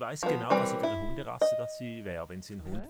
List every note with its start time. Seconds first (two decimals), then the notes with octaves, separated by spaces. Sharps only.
0.23 F3 B3
0.50 E3 G3 C4 A#4
0.83 E4
1.41 D#5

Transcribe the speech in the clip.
weiß genau, was sie für eine Hunderasse das sie wäre, wenn sie ein Hund